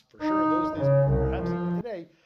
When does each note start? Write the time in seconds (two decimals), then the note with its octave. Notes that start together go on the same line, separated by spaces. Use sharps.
0.22 D#4
0.76 C#3
1.08 C2
1.42 F3